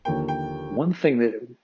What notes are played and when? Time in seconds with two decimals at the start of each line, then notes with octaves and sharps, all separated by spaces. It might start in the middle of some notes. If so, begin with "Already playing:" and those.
0.05 D#2 D3 F3 A#3 G5
0.28 G5